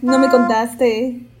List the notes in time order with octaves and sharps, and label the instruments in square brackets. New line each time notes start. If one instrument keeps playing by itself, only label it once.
[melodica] F4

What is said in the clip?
No me contaste.